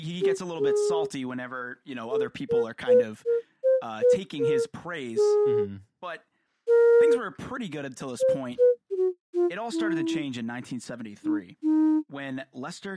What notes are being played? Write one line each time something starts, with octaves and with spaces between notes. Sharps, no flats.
G4
G#4
A4
A#4
B4
A#4
C5
B4
A#4
G#4
A#4
C5
B4
G4
F#4
F4
E4
D#4
D#4